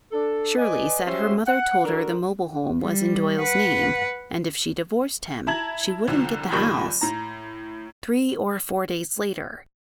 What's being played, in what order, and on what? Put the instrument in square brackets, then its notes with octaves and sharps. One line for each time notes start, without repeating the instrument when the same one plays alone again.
[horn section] D4 A4
B4 D5 D#5 G#5
C#4 F#4 G4 C5 E5
F#5
D4 F#4 A4 A#4
[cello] G3
B4 F#5
[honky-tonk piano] E4 E5 A5 A#5 G#6 F#7
C2 D3 F3
F#1 A#2 D#3 G3 B5 C#6
A2 A#5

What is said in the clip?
Shirley said her mother told her the mobile home was in Doyle's name, and if she divorced him, she wouldn't get the house. Three or four days later,